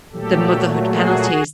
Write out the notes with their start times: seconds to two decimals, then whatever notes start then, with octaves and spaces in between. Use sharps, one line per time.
0.12 A#2 F#3 A3 G4 A4
0.84 F#4 G#4